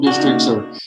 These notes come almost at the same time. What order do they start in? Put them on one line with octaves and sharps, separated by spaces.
F#4 D4 C#3 D#4 A#3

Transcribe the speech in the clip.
districts are